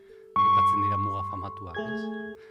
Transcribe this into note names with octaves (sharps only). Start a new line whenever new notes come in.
G2 C6 C#6
A3 G#4 G#6